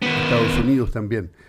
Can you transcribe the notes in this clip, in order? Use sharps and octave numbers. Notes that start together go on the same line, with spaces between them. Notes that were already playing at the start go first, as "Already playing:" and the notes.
D#3 B3